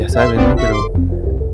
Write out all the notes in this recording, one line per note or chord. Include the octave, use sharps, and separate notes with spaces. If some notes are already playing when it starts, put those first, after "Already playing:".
E5 C6
B3 C4 D4
F#4 E5 B6
C6 D6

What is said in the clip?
ya saben, ¿no? Pero